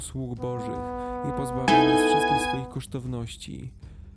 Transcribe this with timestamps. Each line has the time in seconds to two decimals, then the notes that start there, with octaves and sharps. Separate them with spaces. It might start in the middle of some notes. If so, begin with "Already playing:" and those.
0.40 B3
1.68 D#4 E4 A4 G#5